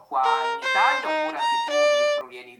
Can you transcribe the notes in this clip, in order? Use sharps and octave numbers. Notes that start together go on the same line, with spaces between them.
A#4
C5
D#4
A#5
D5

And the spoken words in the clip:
Qua in Italia oppure anche tu vi- provieni